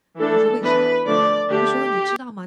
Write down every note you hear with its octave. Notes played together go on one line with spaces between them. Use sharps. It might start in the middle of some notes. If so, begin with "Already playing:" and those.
E3 A3 D4 A4
E3 B3 D4 B4
D3 F3 A3 D4 D5
D3 A3 D4 G4